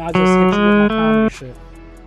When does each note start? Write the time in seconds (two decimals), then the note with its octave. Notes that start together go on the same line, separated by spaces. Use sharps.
0.15 F#3
0.52 G#3
0.90 A3